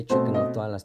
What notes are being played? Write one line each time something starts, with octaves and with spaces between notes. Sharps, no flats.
B2 A3 C4 C5
D#5